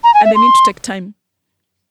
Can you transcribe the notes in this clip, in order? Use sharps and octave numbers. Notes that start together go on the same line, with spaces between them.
A#5
G#5
E5
C6